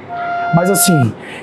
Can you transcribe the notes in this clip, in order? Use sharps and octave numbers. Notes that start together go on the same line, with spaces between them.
F5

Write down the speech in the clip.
Mas assim,